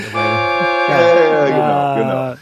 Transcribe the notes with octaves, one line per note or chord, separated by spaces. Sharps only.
F4 C5 C#5 G#5 D6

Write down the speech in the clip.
eine Weile. Ja, ja, Äh, genau, genau.